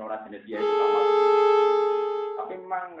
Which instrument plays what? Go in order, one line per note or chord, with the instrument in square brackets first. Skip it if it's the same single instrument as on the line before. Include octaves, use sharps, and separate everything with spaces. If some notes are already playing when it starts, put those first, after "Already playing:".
[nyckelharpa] G#4 A4